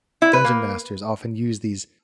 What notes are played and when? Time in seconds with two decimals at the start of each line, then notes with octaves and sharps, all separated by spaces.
0.22 E4
0.33 B4
0.45 A#3